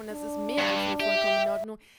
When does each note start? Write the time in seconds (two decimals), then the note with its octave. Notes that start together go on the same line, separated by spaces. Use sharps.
0.12 D4
0.58 G2
1.00 G4 E5